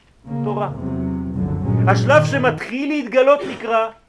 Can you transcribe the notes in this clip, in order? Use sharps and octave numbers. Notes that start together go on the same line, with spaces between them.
C#3 A#3
E2 C3 F#3
F1 C#2 F#2 D3 F#3
G1 A#2 F#3 G#3 C#4
D#3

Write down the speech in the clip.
תורה. השלב שמתחיל להתגלות נקרא